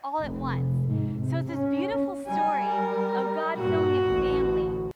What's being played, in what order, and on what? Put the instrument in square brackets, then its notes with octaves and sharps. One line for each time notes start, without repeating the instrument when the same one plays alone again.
[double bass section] F1
G#2
C3
C#4
[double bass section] G3 [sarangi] G#5
[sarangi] A#4
[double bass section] G2 A#2 [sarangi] F#4
[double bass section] A1 D2